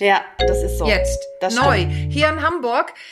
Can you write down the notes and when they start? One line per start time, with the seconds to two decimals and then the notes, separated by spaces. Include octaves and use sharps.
0.39 A#1 G#4 C5 F#5
0.95 C#5
1.61 F2 D3 F#5
2.22 D#6